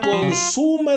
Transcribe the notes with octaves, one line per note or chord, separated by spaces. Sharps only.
C#4
F3
C#3
F4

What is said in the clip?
con suma